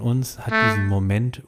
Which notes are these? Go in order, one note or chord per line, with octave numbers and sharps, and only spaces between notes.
A3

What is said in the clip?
uns hat diesen Moment,